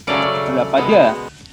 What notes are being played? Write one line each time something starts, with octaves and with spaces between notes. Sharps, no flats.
C#3 F#3 A3 C#4 D5
B2 G#3 B3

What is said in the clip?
La pateada.